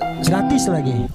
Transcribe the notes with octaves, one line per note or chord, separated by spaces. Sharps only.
E3 F5
C3
C3 G5
G3
G3
B2